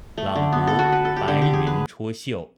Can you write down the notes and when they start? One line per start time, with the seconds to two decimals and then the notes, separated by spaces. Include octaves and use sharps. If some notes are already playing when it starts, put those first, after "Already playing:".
0.18 A3
0.35 D3
0.53 B3
0.67 A4
0.79 F#4
0.92 B4
1.05 A4
1.16 G4
1.28 D3
1.42 G4
1.53 G#4
1.67 B4